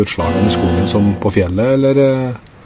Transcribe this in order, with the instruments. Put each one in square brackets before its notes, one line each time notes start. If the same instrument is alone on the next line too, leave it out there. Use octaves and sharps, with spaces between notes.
[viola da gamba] F2 A#2 B3